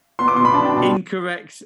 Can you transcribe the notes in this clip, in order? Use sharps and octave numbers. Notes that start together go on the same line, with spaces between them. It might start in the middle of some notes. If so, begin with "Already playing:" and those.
B3 C6
D6
B2 C6
B5
D4 A5
G5
B2
A5